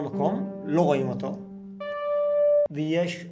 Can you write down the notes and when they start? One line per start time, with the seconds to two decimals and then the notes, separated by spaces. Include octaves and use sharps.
0.13 G3
1.80 D5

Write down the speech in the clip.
מקום, לא רואים אותו, ויש